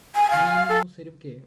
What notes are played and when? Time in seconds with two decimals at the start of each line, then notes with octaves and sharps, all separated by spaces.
0.15 G#5
0.31 F5
0.69 A4